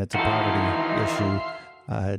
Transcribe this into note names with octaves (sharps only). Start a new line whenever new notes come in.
D#3 E3 D#4 F#4 A4 E5 F5 C6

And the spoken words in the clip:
it's a poverty issue, uh,